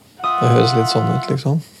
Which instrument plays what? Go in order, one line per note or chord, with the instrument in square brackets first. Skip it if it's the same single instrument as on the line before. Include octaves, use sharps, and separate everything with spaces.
[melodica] F4 E5 [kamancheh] F#5 [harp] D#6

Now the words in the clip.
Det høres litt sånn ut, liksom.